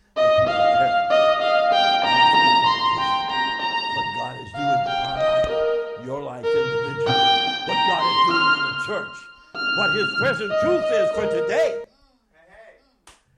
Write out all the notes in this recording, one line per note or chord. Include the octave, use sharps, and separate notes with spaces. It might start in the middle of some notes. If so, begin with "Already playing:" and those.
D#5
F5
D#5
F5
G5
A#5
A#5
C6
G5
A#5
A#5
F5
G5
D#5
A#4
A#4
G5
A#5
C6
F6
F6
D#5
D#5
A#4